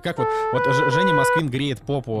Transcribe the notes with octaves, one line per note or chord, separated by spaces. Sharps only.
A4
B4
B4